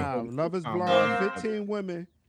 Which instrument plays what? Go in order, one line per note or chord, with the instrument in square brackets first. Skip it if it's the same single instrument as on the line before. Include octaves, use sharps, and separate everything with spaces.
[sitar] A#3 C4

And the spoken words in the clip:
Nah, Love is blind. meet each other. Fifteen women,